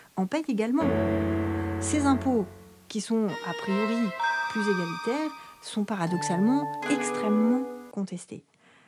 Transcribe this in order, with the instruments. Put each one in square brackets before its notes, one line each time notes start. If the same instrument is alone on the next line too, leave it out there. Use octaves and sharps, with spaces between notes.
[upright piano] F#1 D2 E3 C#5
[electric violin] A#4 A#6
C5 E5
[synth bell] A#5 G6 [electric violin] D6 D#6
[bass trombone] D3 [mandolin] A5
[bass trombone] B3 [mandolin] D4 G#4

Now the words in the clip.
en payent également. Ces impôts, qui sont a priori plus égalitaires, sont paradoxalement extrêmement contestés,